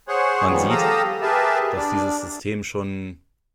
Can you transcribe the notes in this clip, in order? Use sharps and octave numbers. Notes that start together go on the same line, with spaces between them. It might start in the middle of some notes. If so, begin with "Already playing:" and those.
G#4 C5 C#5 F#5
D#2 F3 G3 G#3 B3
G4 A4 F5 A#5 D#6 E6
G4 G#4 A#4 B4 E5 A5
D4